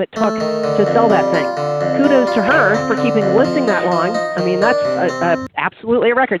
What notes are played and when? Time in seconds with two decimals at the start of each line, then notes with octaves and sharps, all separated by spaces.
0.16 A3
0.40 D#3
0.64 D3
0.87 F2
1.10 G3
1.34 F4
1.57 D3
1.81 F2
2.04 G3
2.27 F4
2.51 D3
2.74 C4
2.97 D3
3.22 F2
3.45 F3
3.68 D#4
3.92 F3
4.14 D#4
4.38 D#3
4.62 D4
4.85 C3
5.09 C4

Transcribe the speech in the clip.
it took to sell that thing. Kudos to her for keeping the listing that long. I mean, that's a, a, absolutely a record.